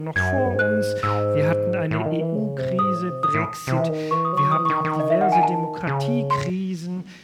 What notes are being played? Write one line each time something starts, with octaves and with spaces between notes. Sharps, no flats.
F#2 G#6
G#2
F#2
G#2
F#6
G#2 E6
A2
D#3
E3
C#3
C3
G#2 D#6
A2
C3
A2 D#6
A2
C3
E3
D#3
E3 C#6
D#6
F#3 C#6
E3 D#6
D#3 C#6
D#3
D#5
E5
F#5
G#5
A5
C#3
C6